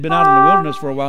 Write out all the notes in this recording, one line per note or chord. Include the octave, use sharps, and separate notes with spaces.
G4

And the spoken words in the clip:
been out in the wilderness for a while